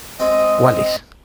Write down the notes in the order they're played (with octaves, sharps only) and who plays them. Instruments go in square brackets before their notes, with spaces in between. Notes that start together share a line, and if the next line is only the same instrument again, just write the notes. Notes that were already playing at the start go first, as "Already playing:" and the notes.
[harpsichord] G#3 C4 [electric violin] D#5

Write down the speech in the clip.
¿cuáles